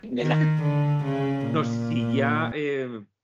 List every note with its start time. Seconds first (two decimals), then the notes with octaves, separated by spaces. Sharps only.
0.21 D#3
0.63 D3
1.04 C#3
1.46 A#2